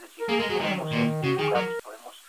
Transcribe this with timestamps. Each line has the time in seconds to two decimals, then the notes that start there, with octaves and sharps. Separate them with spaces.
0.21 A#4
0.29 A#3 G#4
0.39 G#3 A#4
0.49 F#3 G#4
0.60 D#3 G#3
0.71 F#3
0.81 D#3
0.92 A#2
1.23 C#3 F#4
1.39 D#3 G#4
1.55 F#3 A#4